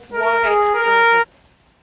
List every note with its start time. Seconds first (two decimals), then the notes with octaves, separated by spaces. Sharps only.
0.13 A#4
0.44 G#4
0.74 A#4